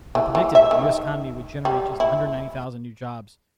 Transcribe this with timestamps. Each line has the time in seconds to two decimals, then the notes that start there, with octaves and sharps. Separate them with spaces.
0.15 E3
0.35 E3
0.55 E5
0.71 D#3
1.65 G3
2.00 E4